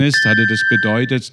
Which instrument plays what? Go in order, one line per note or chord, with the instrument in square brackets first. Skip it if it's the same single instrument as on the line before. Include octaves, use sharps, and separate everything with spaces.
[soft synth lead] G6 [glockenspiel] A6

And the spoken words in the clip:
ist, hatte das bedeutet,